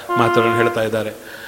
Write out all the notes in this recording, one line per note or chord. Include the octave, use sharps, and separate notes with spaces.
F4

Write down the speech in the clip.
ಮಾತುಗಳನ್ನು ಹೇಳ್ತಾ ಇದ್ದಾರೆ.